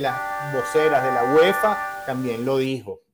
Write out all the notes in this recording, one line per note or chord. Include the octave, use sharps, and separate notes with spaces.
D4 G4 D5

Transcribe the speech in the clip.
las voceras de la UEFA también lo dijo.